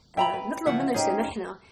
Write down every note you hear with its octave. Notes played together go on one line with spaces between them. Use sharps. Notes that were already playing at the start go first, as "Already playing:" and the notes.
E5 G5 A#5 B5
B4
C#3 E3 F3 E5 F#5
C#4 D#4 G4 G#4 C5